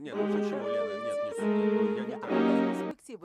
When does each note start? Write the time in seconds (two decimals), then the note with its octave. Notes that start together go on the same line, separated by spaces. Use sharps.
0.12 G#3 G4
0.64 D5
1.35 G#3 A3 A#4
2.28 F#3 A#3 C#4 D#4 G4